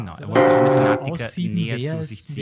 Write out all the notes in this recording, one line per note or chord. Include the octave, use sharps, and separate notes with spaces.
D3 D4 F#4 G4 C5 F5